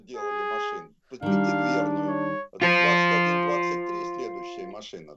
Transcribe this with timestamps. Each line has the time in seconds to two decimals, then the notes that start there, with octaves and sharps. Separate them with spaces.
0.17 G#4
1.22 D#3 G3 D4 F5
2.08 C#5
2.62 F4 C5